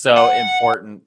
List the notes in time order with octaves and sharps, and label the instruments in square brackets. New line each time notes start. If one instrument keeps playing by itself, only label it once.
[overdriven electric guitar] F#5